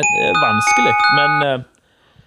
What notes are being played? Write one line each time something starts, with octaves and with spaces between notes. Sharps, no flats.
G#5 D#7
D#6 F#6
G#5 C#7
D#6 F#6